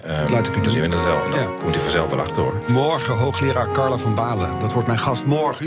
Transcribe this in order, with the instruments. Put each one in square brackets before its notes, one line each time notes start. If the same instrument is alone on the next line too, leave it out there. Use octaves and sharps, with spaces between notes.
[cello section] C3 F3 G#3 C4 [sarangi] A#4
[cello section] F#3 C#4 F#4 C#5 [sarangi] A#4
[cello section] D#3 G#3 C#4 F4 A#4 [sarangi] G#4
[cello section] D#2 D#3 A#3 [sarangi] A#4
[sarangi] A#4
[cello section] F#2 D#3 A#3 [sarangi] A#4
[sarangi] A#4
[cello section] F2 C3 D#3 F#3 C4 [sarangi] G#4
[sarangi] G#4
[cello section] C3 D#3 F#3 A#3 [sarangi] F#4
[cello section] F#3 A#3 D#4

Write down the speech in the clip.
Uh, laat ik u dan doen. zien we dat wel. En dan Ja. komt u vanzelf wel achter hoor. Morgen hoogleraar Carla van Balen. Dat wordt mijn gast morgen.